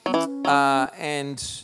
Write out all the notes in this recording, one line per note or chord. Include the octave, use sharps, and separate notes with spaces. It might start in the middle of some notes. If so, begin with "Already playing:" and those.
F#3 B3
E3 C#4
F#3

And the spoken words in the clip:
Uh, and